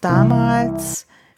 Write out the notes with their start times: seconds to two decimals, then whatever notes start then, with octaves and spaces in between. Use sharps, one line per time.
0.09 C2 C3 E3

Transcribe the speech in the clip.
damals,